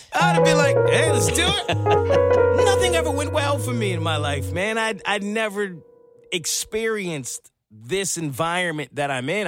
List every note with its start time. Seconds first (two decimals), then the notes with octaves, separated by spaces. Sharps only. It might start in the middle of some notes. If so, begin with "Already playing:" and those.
0.20 E3 G#5
0.37 B4
0.42 C#5
0.64 A#2 C#5
0.76 A#4
0.85 B4
1.07 G#2 G#4
1.28 E2
1.72 G#2
1.86 G#4
1.93 F#2 A#4
2.10 C#5
2.15 B4
2.30 B4
2.37 A#4
2.58 B4
2.80 E2
3.08 F#2
3.38 G#2
3.67 A#2
3.95 G#2
4.25 F#2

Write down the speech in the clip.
I would have been like, "Hey, let's do it." Nothing ever went well for me in my life, man. I I never experienced this environment that I'm in.